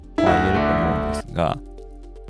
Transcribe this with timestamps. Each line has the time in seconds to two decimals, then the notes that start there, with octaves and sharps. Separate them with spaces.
0.18 E4
0.26 D2 F#4
0.55 D3 A3
0.82 D2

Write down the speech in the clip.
まあ、言えると思うんですが、